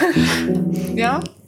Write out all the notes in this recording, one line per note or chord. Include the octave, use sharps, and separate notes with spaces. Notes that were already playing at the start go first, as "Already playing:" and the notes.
E2
F#3